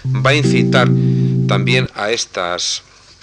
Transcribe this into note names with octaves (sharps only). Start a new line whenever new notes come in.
C3
F#3 B3 E4 G4
C3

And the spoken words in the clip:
va a incitar también a estas,